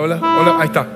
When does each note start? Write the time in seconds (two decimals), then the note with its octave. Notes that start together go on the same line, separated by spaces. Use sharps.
0.22 E4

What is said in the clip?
hola, hola. Ahí está,